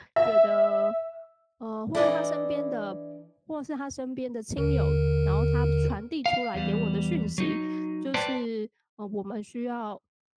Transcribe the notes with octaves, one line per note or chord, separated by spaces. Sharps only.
E5
E3 D4 E4 A4 D5 D#5
D#2 D3 A#4
F5
E2 G3
F#3 D#4
B4 C5 D5 G5 A5